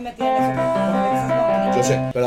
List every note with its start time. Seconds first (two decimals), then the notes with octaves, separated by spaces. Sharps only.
0.21 C4
0.39 C3
0.57 E4
0.75 G3
0.93 C4
1.11 C3
1.29 E4
1.48 G3
1.66 C4
1.84 C3